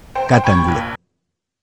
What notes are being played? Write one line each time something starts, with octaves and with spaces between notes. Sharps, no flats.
C5 G5
G5 B5 C#6 G#6
A#1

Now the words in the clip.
Kadang kula